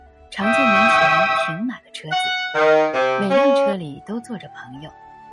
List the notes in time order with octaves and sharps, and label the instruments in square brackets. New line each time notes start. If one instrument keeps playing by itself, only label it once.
[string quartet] E5 G5 C#6 D#6 E6
[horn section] F#5
D#3
C3
C#4